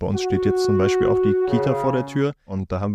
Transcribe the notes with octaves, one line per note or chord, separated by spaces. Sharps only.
F#4
C#3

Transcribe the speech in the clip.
Bei uns steht jetzt zum Beispiel auch die Kita vor der Tür und da haben